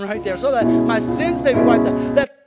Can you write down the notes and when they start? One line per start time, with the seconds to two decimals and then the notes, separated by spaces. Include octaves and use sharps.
0.14 C#2
0.61 B2 G#3 C#4 E4
1.07 C#2
1.53 B2 G#3 C#4 E4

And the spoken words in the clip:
right there. So that my sins may be wiped out. That